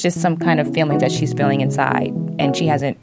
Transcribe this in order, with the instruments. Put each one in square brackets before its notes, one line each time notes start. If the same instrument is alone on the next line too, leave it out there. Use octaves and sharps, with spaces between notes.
[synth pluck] E3
B3 E4
C#3
E3 G#3 D#4 F#4
B2
G#3 D#4
C#3
G#3 B3
E3
A#3 C#4 F#4
A#2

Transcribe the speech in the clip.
just some kind of feelings that she's feeling inside, and she hasn't